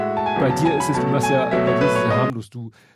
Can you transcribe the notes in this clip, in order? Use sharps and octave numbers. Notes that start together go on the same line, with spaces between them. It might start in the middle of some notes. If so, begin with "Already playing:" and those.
Already playing: A2 G#3 F#4 E5
A5
G#5
E2 C#3 F#3
A5
G#5
B5
B2 F#3 A3 A5
G#5
B2 F#3 A3 E5
C#5
B4
C#5
B2 G#3 D#5